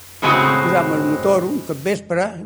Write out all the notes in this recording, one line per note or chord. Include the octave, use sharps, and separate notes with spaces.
A2 C#3 G#3 C4 F#4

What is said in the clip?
I posàvem el motor, un cap vespre,